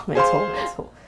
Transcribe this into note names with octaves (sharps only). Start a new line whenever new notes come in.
G#4 C5 F5 C6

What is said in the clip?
没错，没错。